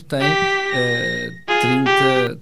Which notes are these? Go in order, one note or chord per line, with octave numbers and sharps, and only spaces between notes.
G4 B6
A#6
F4 G#4
G4